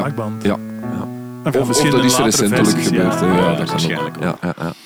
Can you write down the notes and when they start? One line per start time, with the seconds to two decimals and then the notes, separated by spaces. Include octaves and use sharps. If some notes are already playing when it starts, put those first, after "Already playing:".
Already playing: A2
0.83 B2
1.69 B4
2.54 B2 E3
3.05 C#4
3.14 E4
3.23 F#4
3.32 A4
3.40 B4
3.69 A4
3.97 B4